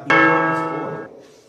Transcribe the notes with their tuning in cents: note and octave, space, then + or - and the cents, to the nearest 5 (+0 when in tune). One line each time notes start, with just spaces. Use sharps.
E3 -35 A4 +0 C#5 -35